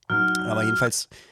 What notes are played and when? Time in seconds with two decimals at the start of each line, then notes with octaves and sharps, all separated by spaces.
0.10 F#3 D#4 F6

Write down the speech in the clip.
aber jedenfalls